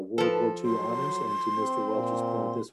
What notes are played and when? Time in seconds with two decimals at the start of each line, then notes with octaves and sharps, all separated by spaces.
0.18 F3 A4 B4
0.65 F#3 C6
1.58 C4
1.96 A#2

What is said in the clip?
World War II honors. And to Mr. Welch's point, this